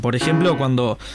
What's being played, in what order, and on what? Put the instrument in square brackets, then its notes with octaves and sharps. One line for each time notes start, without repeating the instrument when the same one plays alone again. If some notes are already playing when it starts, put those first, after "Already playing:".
[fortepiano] C#3 E3 [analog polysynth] E4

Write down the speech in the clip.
Por ejemplo, cuando